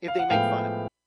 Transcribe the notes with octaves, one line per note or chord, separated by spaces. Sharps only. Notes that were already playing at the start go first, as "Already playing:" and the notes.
F5
F#5
A2 F3 G#3 B3 F5 G5